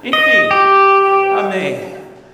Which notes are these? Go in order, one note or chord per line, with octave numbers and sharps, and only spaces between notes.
D#5
G4